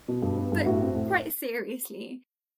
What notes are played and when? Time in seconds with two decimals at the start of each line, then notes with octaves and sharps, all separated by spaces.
0.08 B2
0.22 G2
0.37 B3
0.52 G2
0.66 A2 F#4
0.81 C4
0.95 A2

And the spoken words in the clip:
But quite seriously,